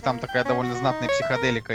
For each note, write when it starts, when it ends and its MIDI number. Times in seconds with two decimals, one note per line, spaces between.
0.03 0.22 58
0.29 0.44 79
0.45 0.57 61
0.63 0.70 66
0.74 0.89 66
0.90 1.06 63
1.09 1.20 73
1.22 1.32 76
1.35 1.54 70